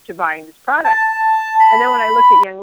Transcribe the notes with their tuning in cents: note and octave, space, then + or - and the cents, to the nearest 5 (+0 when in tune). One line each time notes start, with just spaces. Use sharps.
A5 +5
B5 +5